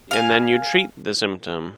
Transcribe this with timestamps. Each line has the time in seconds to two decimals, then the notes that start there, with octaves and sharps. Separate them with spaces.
0.11 F5 G#5